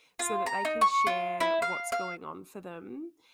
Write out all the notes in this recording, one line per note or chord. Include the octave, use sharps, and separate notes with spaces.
F4
A#5
D#4
C#6
F4
E4
F5
F5